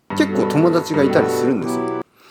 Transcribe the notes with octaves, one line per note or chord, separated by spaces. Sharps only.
G2
B2 G3 B3 F#4 A4
G2 B2 G3 B3 F#4 A4
A2
G2
B2 F#3 B3 E4 G4